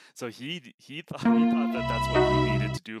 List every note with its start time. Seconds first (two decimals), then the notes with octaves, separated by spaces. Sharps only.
1.25 A#3 F4
1.75 C2 E5 B5
2.15 D#4 F#4